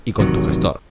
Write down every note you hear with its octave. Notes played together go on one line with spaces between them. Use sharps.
A1 C3 D#3 F#3